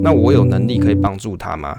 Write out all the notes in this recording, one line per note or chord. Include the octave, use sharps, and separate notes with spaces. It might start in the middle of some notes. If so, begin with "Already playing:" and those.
Already playing: F#2 F#3 D4 B4
B2 F#3 B3
F#2 F#3 D4